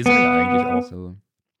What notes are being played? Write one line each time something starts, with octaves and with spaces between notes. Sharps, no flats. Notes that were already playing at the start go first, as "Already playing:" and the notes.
B3